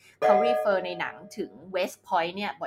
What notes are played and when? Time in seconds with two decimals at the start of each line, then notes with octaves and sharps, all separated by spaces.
0.22 A4 D5 D#5 F#5